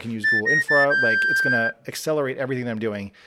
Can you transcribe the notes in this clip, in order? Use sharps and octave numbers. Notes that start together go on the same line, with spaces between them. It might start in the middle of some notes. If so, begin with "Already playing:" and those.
A6
A#6
A6
G6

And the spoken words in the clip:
can use Google Infra, like it's gonna accelerate everything that I'm doing.